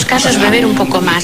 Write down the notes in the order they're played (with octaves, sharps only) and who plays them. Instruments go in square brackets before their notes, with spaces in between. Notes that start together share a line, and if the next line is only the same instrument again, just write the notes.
[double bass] C4 [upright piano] C#4
[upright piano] G3
C#2
C3
C#4
G3